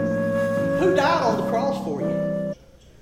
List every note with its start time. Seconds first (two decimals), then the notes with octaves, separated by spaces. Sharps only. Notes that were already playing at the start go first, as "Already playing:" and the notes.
Already playing: A2 F3 A#3 D4 C#5
0.57 F#2 C#3 E3
1.28 C3 D#3 G3 A#3
1.99 E3 G3 C4 D5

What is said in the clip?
Who died on the cross for you?